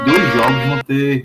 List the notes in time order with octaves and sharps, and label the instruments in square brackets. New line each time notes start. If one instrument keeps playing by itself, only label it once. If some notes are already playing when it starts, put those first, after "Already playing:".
Already playing: [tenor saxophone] C#4
[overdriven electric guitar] A#3